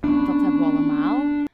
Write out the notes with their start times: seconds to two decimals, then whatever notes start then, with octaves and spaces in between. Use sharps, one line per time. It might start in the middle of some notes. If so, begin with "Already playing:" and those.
0.04 B3 C#4 D4